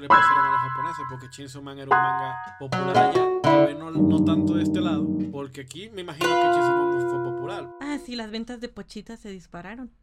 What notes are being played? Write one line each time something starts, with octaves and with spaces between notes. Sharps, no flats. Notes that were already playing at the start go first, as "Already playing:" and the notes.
B5 C6 E6 F#6 G#6
F#5 A#5 C6 D#6 F#6 G#6
F#3
G#3 C#4 F#4
F#4
D3 E4
F#1 G2 D#3
F4 B4